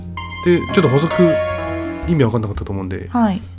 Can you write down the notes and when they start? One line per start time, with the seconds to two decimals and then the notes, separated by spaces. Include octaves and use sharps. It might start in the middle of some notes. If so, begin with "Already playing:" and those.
0.17 A#5 C6
0.69 B2 F#3 G#3 C#4 F4
1.10 C#5 D#5 A#5 C#6 B6
1.58 E3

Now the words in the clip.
でちょっと補足意味わかんなかったと思うんではい。